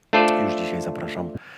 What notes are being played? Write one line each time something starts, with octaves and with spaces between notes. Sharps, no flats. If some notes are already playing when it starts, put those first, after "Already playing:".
A3 D4 F4 A4 C5 D5